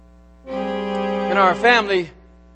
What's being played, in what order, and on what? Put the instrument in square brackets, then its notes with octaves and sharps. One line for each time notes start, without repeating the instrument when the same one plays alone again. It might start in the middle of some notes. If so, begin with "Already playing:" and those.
[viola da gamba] G3 G4 G#4 [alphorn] C4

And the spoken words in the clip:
In our family,